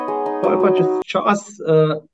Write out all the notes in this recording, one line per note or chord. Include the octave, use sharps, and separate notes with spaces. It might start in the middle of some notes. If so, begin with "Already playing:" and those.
Already playing: B3 D#4 C#5 D#5
G#3
D#4
F#3
F#3
D#4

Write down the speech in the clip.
Pol pa čez čas, uh,